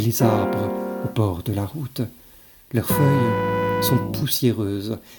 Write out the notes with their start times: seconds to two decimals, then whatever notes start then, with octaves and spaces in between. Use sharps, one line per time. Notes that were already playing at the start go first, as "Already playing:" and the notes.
0.20 G3 A#3 C4 F4 F#4
2.90 A1 G#2 F#3 B4